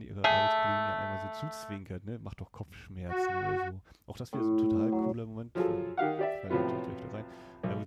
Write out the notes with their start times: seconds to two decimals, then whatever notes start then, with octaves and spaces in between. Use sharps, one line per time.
0.24 A3 G#4
3.09 F#4
4.33 A2
4.92 F#3
5.55 F3 F#3 F4 G#4 A4
5.97 D#3 G4 F5 F#5
6.19 G4 D5 E5
6.50 A2 C3 F3 F#3 B3 F4
7.63 B1